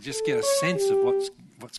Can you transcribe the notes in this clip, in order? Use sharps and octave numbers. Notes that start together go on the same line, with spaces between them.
A4
C#5
G4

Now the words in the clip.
just get a sense of what's what's